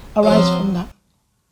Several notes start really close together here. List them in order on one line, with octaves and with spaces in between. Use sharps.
F#3 F3 C4